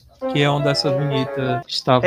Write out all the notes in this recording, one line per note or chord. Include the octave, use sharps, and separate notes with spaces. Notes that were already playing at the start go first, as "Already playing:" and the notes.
C4
F3
F3
E5
A#2
F#3
C#3
A3
C#3
F4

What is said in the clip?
que é onde essa vinheta estava.